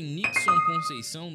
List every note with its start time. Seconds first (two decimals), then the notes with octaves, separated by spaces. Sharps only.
0.24 D#7
0.36 C7
0.48 D#6